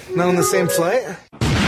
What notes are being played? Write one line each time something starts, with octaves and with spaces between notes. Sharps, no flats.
F#4
F#4
G#4
B4
C#5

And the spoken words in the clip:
not on the same flight?